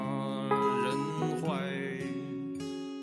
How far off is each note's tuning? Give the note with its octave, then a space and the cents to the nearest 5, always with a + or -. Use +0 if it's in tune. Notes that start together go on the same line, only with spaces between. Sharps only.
G#4 +0 B5 +0 D#6 +20
E3 +0 F#4 +0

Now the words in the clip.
人坏。